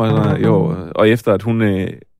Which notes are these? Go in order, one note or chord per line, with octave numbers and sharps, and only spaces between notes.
D3
D#3
D3
D#3
E3